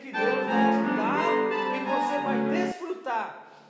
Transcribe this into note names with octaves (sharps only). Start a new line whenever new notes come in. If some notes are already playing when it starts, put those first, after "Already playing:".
D3 G3 C4 G5 A5
F3 A3 C#4 G#5 A#5
E3 G3 B3 D4
D3 G3 B3 A#5 C6
G3 C4 A5 B5
G3 B3 D4 G#5 A#5
D3 F#3 A3 C#4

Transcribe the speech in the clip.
que Deus vai te dar e você vai desfrutar.